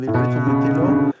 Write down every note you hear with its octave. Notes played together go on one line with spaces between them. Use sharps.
A2
B2
C#3
D3
C#3
D3